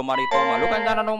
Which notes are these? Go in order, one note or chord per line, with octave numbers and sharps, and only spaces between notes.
B5
A#3 C#5 F5 A5 C6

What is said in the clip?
mari toma. Lho kancanan wong